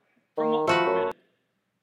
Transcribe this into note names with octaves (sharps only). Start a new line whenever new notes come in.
D#3
F3 A3 F#4 B4
F#2